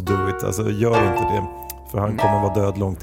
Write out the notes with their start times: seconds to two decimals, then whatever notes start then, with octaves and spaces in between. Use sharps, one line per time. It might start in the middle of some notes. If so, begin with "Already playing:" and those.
0.07 F#4 A#4
0.93 B2 F4 A#4 D5 F5 A5
1.16 A5
2.18 D4 D#4 E5 G#5